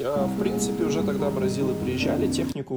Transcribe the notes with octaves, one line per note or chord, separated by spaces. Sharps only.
C2
A#2 G#3
C2
A#2 G#3
G2
D#3 G#3 D#4 G4
G2
D#3 G#3 D#4 G4
F2
C3 D#3 A#3 D4
F2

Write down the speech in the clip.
э, в принципе, уже тогда бразилы приезжали, технику